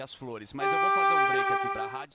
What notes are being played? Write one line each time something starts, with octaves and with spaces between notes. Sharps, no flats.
G4